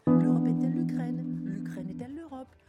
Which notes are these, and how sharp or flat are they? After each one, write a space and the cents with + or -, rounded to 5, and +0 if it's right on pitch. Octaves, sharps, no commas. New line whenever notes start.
E3 +15 B3 +15 D4 +0